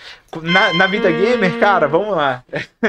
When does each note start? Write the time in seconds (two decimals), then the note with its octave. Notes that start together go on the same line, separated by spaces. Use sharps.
0.48 C6
0.94 A#3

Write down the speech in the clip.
Na, na vida gamer, cara, vamos lá.